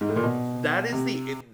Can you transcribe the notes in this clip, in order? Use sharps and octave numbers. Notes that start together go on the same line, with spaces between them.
G#2
A2
A#2
B2
C3